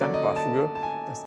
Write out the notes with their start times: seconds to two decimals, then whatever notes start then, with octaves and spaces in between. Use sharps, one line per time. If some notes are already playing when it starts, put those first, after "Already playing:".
Already playing: D3 F#3 A#3 C#4 D5
0.14 D#5
0.36 A5
0.75 A5
0.83 G#5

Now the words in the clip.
dankbar für, dass